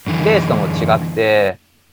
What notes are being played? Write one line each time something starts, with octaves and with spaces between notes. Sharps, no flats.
F#2 D3 E3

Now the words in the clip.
レースとも違くて、